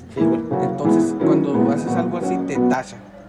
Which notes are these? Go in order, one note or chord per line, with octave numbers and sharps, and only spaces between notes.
E3 A#3 E4
C#3 F#3 C#4 F#4
E3 G#3 B3 E4
D#3 F#3 C#4 E4
A#2 G#3 B3 E4
A#2 F#3 B3 F#4
F#3 C#4 F#4
B2 F#3 B3